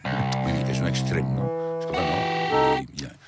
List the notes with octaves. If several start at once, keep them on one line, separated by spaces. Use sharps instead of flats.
C2
E3
F#4 G4
D#4 A4